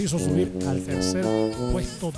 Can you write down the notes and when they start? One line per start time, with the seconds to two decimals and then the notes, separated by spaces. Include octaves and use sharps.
0.18 F#2
0.53 F#2
0.88 F#2
1.22 A2
1.57 B2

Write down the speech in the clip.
hizo subir al tercer puesto